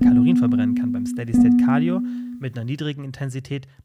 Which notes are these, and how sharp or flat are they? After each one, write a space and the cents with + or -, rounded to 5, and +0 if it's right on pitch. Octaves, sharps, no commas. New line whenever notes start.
B3 -5
B3 -15